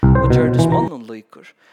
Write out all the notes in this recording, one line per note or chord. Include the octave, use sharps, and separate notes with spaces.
C2
C5
B2
E3
A#5